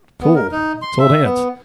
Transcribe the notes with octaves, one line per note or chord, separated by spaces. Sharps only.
B3
A#4
D#4
C6
E5
B3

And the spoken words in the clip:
cool. Let's hold hands.